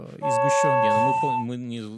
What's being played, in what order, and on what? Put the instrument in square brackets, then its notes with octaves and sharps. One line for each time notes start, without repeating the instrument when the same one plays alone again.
[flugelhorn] C#5 [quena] A5